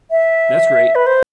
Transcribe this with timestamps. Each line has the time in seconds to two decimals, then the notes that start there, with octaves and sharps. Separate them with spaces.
0.11 E5
0.95 B4
1.07 C5